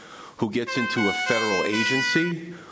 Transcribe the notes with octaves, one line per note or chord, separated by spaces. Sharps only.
C5
F#5
C5
B4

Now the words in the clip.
who gets into a federal agency,